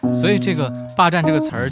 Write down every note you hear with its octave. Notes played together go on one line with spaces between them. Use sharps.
B2
D#4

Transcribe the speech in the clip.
所以这个“霸占”这个词儿，嗯。